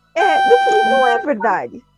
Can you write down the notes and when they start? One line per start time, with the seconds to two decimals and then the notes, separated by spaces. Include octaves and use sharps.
0.20 G5